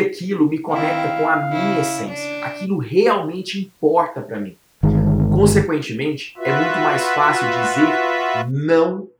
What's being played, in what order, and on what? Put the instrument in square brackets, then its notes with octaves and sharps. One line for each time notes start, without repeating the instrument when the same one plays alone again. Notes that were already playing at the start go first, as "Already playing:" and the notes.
[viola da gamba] D#3 C4 E4 [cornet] F5
[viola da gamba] C#3 E4
D4
[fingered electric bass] G1 D#3 G#3
[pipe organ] F4 F#4 B4 E5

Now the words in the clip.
aquilo me conecta com a minha essência, aquilo realmente importa para mim. Consequentemente, é muito mais fácil dizer não